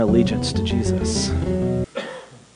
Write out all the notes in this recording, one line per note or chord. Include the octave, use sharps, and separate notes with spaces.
E2 F#3
C3
B3
E2
F#2 A3
F#2 G3
F#2 F#3
E2 A3
C3 G3
E2
E3
E2 F#3
B2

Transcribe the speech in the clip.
allegiance to Jesus?